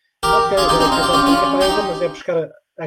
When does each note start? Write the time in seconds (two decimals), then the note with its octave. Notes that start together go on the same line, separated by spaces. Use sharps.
0.23 G4 A#4
0.57 F4 G#4
0.69 D#4 G4
0.80 C4 D#4
0.92 F4
1.03 G4
1.13 C#4 F4
1.26 C#4 F4
1.61 D#4 G4